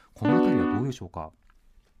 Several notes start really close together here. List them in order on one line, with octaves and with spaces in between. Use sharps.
D4 B3 F#4